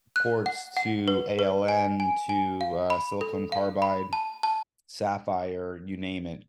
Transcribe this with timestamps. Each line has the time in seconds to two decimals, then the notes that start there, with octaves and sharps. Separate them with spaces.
0.16 F#6
0.46 F#5
0.77 F#5
1.08 B4
1.39 B4
1.68 G#5
2.00 G#5
2.29 G#5
2.61 F5
2.90 B5
3.21 A4
3.52 F5
3.82 B5
4.13 A5
4.43 A5